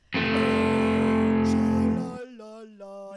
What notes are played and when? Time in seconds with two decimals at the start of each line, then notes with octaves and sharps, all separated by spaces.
0.14 F2 A3